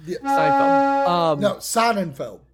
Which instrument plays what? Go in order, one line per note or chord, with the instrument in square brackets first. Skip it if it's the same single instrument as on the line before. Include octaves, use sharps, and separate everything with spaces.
[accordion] C#4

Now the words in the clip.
Yeah. Seinfeld. Um, No, Sonnenfeld.